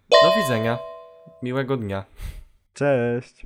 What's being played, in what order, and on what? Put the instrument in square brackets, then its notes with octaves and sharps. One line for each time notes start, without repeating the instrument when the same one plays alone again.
[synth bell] B4 D5 E5 C6 A#6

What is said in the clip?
do widzenia. Miłego dnia. Cześć!